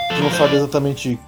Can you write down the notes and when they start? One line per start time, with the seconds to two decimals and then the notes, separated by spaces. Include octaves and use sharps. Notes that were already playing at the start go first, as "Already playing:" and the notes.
Already playing: F5
0.10 F3 A4
0.22 A#4
0.33 A2 C5
0.44 D5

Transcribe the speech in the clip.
a gente não sabe exatamente